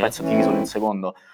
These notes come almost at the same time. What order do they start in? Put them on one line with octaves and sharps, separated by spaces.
E3 C#4 A3 E4 C4